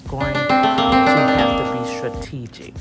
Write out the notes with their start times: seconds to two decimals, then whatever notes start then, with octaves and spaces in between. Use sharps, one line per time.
0.20 D4
0.35 D4
0.49 C4
0.63 A3
0.78 A#3
0.92 C4
1.06 D4
1.17 D#4
1.28 D4
1.38 A#3